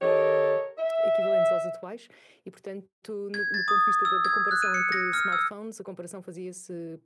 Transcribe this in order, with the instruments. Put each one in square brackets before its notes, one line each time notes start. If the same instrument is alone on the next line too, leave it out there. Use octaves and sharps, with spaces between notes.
[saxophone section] G4 A4 A#4 C#5 D#5
E5
[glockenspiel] G#6
A6
D#6
E6
G#6
F#6
D#7
C#7
A#6
F6
E6